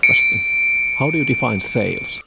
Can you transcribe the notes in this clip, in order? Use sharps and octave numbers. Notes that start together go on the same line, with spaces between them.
C#7 D7